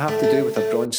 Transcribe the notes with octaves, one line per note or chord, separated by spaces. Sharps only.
A3
A3
A3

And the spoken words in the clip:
have to do with a bronze